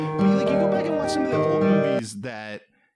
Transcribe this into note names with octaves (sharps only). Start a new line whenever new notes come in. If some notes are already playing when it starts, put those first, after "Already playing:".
Already playing: D#3
G3
D#2
D#4
G4
D#3
G3